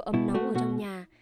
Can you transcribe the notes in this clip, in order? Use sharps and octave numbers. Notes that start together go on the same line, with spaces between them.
B2 E4
A3 F#4
B2 F#4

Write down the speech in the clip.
ấm nóng ở trong nhà,